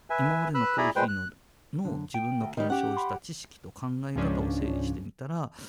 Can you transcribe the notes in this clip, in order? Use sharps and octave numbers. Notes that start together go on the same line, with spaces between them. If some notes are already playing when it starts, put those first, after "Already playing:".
B4 E5 G#5
B4 B5 E6 F#6
E4 G#4 D5 G#5 A#5 B5
A#2 G#3 B4 C5 G5
F#6
F#2 D3
G5
D2
D#3 G3
C#4 G4 F#5
B5 C6
C#2 G#2 F3 C#4 D4